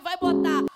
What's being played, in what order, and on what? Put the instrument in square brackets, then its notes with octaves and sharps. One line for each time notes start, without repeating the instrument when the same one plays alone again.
[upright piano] G#3 C#4 F#4